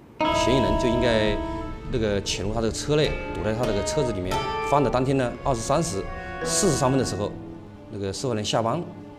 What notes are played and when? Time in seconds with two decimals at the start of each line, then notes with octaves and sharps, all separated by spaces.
0.21 D#4 E4
3.04 F3
3.63 D#4
4.31 G4 A4
5.26 C#5
6.05 F#4
6.41 E3 B3 E4 B4